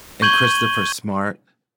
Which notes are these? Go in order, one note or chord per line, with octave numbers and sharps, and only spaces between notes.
C#6 G6 G#6 D#7 F#7 G7